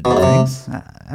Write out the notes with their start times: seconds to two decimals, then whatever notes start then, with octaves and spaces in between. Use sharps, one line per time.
0.05 B2
0.11 G#2
0.17 F#2
0.23 C3